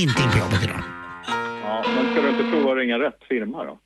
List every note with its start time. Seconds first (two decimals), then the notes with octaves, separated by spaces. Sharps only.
0.15 F2 F3
1.28 A#2 A#4
1.85 A#3 B4